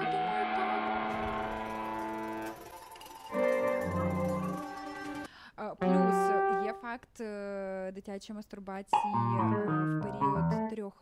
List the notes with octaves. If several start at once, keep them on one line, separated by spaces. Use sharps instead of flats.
A2 F#5
G3 B3 D4 A#4 C5 D5
F#2 D#3 F3 C5
F#3 G4
G#5
A#2
A2
G#3
D#3
C2
C#3
E2
A3